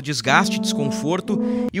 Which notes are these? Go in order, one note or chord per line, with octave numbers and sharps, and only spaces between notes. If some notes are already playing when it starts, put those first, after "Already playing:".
G3 A3
A3 B3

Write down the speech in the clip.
desgaste, desconforto, e